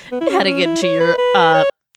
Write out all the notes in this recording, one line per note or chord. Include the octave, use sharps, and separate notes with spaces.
B3
E4
C#4
C#4
E4
C#5
B4
B4
C#5